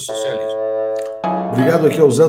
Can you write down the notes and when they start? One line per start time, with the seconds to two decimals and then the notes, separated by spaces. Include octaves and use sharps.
0.09 A2
1.24 C#2 D3 F#3 E4 G#4
1.58 G#4 D#5 E5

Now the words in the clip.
socialismo. Obrigado aqui ao Zé